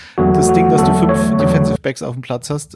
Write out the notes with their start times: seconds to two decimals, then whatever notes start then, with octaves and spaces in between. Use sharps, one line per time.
0.18 E2 D3 F#3 A3 F#4
0.49 F#4
0.78 E2 D3 F#3 A3 A4
1.09 C#5
1.39 E2 D3 F#3 A3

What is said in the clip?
das Ding, dass du fünf Defensive Backs auf dem Platz hast.